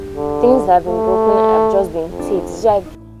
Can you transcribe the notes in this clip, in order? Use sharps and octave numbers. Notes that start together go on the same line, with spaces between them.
D3
A3
F2